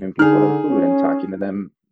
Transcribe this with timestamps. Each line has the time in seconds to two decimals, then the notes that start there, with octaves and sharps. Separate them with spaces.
0.19 D3 D#4 G#4 F6
0.70 C#4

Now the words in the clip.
giving people their food and talking to them